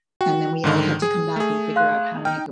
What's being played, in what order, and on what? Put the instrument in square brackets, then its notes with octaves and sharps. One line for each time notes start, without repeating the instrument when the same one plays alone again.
[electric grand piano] F#4 [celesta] G5
[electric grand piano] G#2 D3 D#3
G#4
A3 G#4
[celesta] F5 C6 F#6
[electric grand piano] D#4 G5 [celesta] F6